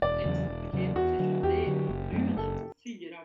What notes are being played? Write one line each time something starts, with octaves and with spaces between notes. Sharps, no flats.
E1 D5
E2 C#3 F#3
E1
E2 C#3 F#3
E2 F#4
D3 F#3
E2 G4
D3 F#3
F#1
F#2 E3 A3
F#1 A4